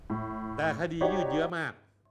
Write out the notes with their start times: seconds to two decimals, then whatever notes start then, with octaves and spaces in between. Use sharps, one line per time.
0.10 A2
1.01 D4 D#4 F#4 G4 C5 C#5